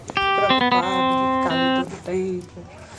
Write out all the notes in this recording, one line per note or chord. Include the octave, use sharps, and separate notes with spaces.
G4
C4
B3
B3
C4
C4